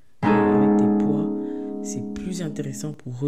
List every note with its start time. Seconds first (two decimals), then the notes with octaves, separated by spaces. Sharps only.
0.23 G#3 B3 C#4 D#4 G#4 A4